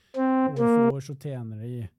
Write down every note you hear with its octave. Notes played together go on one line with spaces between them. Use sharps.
C4
A#3